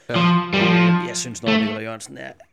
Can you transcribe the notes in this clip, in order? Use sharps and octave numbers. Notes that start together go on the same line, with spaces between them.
F3
G3
F3
A3